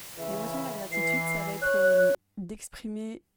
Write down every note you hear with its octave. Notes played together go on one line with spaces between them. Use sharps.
C#3 E3 E5
E3 C7
C#5 F#6